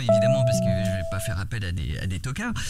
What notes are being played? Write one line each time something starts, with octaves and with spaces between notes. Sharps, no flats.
G3 E5
B2
B2
F#3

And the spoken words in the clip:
évidemment, parce que je vais pas faire appel à des à des tocards.